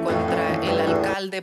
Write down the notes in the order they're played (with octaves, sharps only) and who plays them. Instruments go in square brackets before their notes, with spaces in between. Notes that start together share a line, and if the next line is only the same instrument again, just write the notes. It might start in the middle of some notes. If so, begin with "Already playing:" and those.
Already playing: [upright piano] E3 A3 C#4
[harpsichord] F2 [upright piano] A2
[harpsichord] F2 [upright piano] C#4
[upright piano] E3
[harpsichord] G2 [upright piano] A3
[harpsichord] E2 [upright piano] A2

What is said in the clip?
contra el alcalde